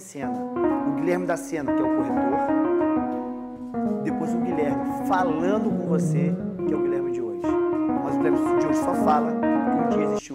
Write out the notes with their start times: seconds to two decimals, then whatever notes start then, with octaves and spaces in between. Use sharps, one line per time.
0.23 B3
0.56 F4
0.64 D#4
0.71 C#4
1.68 D#4
1.84 D#4
1.99 C#4
2.10 B3
2.17 C#4
2.32 C#4
2.48 D#4
2.65 F4
2.81 D#4
2.97 B3
3.74 A#3
3.86 G#3
4.10 B3
4.26 A#3
4.42 B3
4.52 C#4
4.61 B3
4.71 C#4
4.81 B3
4.90 C#4
5.01 B3
5.10 C#4
5.19 B3
5.29 C#4
5.39 B3
5.55 A#3
5.71 F#3
5.87 F3
6.03 D#3
6.16 F3
6.28 F#3
6.40 G#3
6.59 F4
6.67 D#4
6.74 F4
7.44 D#4
7.49 F4
7.73 D#4
7.89 B3
7.96 C#4
8.09 C#4
8.21 F4
8.33 D#4
8.46 F4
8.57 D#4
8.69 D#4
8.82 C#4
8.93 A#3
9.01 G#3
9.07 A#3
9.43 D#4
9.55 C#4
9.66 B3
9.79 A#3
9.91 G#3